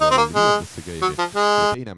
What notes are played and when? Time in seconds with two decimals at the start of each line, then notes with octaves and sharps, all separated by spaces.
0.01 D#4
0.11 C4
0.17 A#3
0.35 G#3
1.02 F#3
1.18 F3
1.35 G#3